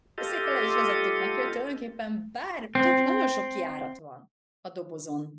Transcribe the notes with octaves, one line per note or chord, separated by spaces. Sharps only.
F4 G4 A4 D#5
C4